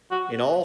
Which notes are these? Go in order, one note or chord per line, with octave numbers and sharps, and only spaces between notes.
F#4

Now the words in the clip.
In all